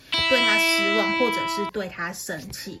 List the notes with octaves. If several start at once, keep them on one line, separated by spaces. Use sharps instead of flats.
E4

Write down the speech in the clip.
对他失望，或者是对他生气。